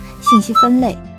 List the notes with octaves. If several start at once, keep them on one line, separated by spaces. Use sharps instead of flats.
D6
E6